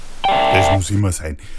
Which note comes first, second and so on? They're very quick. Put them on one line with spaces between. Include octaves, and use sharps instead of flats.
G5 D5 E5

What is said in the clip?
das muss immer sein.